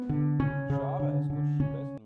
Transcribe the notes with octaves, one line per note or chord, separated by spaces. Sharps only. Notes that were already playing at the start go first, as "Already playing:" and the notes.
Already playing: B3
D3
C#3 C#4
C#3
D3
D3
C#3 C#4